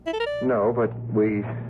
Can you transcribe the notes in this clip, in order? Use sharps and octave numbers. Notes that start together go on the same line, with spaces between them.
E4
A4
A#4
D5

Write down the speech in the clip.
No, but we